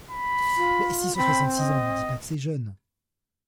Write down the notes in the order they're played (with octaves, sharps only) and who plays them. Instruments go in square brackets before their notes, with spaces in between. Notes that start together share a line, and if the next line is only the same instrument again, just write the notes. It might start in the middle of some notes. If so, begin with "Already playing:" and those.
[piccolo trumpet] B5
[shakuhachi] F4
[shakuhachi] C4 [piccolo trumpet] B5
[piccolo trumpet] D#5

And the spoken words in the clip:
Mais 666 ans, ne dis pas que c'est jeune.